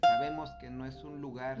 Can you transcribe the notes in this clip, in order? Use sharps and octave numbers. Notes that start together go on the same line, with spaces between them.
F5